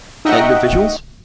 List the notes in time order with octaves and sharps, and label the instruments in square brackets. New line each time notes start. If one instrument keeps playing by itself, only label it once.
[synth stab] D#4 D#5 E5 F#5 G5 C#6